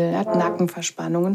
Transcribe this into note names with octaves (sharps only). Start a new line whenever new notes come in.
A2 F3 G#3 A3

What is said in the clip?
er hat Nackenverspannungen,